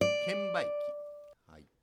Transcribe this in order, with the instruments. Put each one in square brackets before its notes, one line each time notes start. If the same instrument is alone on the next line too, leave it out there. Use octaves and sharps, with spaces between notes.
[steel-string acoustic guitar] D5